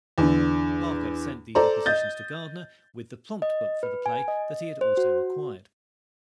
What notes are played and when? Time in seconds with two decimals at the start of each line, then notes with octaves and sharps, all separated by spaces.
0.18 E2 D3
1.55 A4 C5 D5 A#5
1.86 D#5 G6 A6
3.42 D#5
3.83 B4
4.06 G#5
4.28 D#5
4.81 C5
4.97 F#4